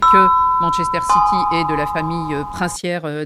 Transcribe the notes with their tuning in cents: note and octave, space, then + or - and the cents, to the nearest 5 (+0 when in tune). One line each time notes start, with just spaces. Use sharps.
B5 +35 E6 +15
G#5 +0 C6 -20 D#6 -5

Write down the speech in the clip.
que Manchester City est de la famille princière